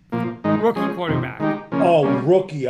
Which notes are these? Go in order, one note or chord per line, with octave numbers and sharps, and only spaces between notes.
A#2 F3 A#3
G#2 D#3 G#3 D#4
F3 G#3 C#4 G#4
F2 C3 D#3
D#3 G#3 D#4 G4
C#3 F3 A#3 C#4
C#3 G3 A#3 C#4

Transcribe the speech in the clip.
Rookie quarterback. Oh, rookie.